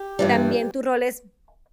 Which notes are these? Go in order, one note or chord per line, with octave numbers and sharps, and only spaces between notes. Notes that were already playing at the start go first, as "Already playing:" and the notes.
Already playing: G4
G2 E3 G3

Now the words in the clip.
también tu rol es